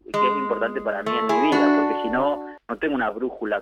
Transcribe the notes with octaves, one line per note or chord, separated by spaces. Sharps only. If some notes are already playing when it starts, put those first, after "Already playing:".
G#3
A3
E4 G#4
D4 F#4